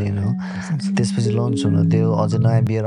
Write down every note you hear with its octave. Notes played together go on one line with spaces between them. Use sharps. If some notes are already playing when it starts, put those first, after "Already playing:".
F#3
G3
G#4
C#4
E3
B2